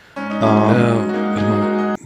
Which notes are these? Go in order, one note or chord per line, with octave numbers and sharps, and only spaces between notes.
G#2 C#4
D#4
F#3 G#3 C#4
G#2
F#3
F#4
G#2 A#3 D#4
F#3 D#4 G#4
G#2 F#4 A#4
D#5